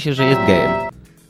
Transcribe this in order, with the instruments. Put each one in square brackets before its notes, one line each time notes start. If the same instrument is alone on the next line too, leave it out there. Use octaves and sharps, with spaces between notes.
[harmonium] A#2 F#3 C4 [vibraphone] G4 A#5 [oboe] E5